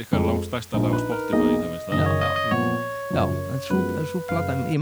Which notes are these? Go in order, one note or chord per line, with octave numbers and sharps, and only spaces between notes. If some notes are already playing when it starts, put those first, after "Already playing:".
F2 F3 G#3
A#1 A#2 F3 D#4
B4
A#4
B1 B2 A#3 D#4 G#4 D#5
F#1 F#2 D#3 D#5
C#5
D#5
D#5
A#2 F3 B3 C#5
F#1 F#2 F3
F#2 F3 G#3 B3 F#4 B4
F#1 F#2 C#3 F5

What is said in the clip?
ykkar langstæsta lag á Spotify það minnst það. Já, já, mm já, en svo, svo plata ég